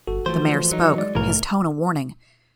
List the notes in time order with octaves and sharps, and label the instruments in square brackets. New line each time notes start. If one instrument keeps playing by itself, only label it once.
[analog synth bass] G1 [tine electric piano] F#4 A4
[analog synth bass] E3 [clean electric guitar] F3 A3 C5
[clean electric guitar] F#3 D#4
[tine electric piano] G#3 D5
[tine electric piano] A#1 G#2 B2 [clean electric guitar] E3 A#4 [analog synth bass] A3